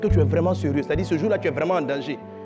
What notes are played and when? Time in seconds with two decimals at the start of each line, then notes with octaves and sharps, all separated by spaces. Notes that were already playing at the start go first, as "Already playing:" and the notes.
0.10 G2
0.94 G#2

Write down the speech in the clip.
que tu es vraiment sérieux. C'est-à-dire, ce jour-là, tu es vraiment en danger.